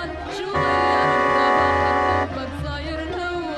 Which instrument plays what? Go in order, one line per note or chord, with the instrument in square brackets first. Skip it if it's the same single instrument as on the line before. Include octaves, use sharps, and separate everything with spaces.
[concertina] B3 C#4 F#4 G#4 D5